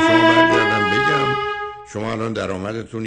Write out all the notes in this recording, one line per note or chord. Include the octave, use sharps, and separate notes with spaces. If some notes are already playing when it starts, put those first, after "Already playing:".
Already playing: E4
G#4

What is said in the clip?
شما برگردم بگم شما الان درآمدتون